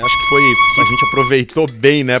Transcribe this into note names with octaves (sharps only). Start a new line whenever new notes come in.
C#6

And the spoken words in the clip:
Eu acho que foi. A gente aproveitou bem, né?